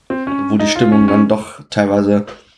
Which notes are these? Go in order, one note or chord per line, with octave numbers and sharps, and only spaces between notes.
C4
C#4
D#4
F4
C#4
C#4